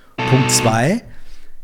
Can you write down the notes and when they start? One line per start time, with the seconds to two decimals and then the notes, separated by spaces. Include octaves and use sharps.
0.19 B2 A4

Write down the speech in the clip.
Punkt 2,